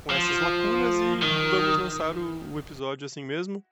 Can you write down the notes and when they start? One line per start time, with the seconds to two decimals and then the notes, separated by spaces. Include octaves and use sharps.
0.10 F3
1.23 D#3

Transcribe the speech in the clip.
com essas lacunas e vamos lançar o, o episódio assim mesmo.